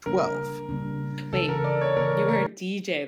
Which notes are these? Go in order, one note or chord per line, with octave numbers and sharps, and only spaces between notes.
C#3 G3 A#3 D4 A#4
C#3 G3 A#3 D4
C#3 E3 A#3 A4
A#4
D5
C#5
C#3 E3 A#3 A#4
A#4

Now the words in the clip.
12. Wait, you were a DJ.